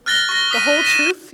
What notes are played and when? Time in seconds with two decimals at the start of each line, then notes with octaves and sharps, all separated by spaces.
0.06 F6 F#6 A6 A#6 G7
0.29 C#6 A#6
0.51 D#6 B6 D#7
0.85 A#6 D#7 E7